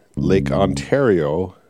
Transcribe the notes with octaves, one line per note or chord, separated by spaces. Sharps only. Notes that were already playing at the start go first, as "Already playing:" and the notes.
C#2